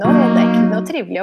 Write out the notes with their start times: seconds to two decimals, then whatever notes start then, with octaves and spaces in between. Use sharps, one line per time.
0.05 F#3 A#3 D#4